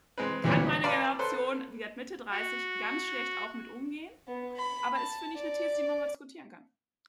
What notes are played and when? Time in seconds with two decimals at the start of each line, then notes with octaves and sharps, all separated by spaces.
0.18 G#3 C4 B4
0.44 D2 A#2 G3 B3 C#4
0.67 D#5
0.84 B4 D5 F5 A5 B5
1.19 A4 B4 C5
2.31 F#4
4.27 B3
4.57 B5
4.97 A5
5.37 D5